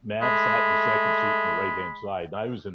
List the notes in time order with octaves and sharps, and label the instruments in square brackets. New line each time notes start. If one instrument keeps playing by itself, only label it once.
[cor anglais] G#3 [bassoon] A3 [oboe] B5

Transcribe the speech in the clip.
Mav sat in the second seat in the right hand side and I was in